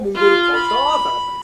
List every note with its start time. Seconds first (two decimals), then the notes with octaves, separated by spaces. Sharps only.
0.15 F4
0.55 B5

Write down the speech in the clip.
мөнгөөр тоглоо л агаад байгаа